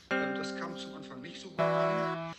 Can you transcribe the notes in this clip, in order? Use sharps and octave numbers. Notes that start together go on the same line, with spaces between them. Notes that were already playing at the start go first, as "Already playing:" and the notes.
G3 C4 F6
E3 E4 F#4 D5 E5